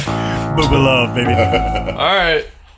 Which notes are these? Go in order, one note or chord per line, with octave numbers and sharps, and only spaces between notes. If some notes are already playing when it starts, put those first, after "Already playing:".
A1
A#5
F#2 F#5
G#1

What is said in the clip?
Boo Boo love, baby. All right,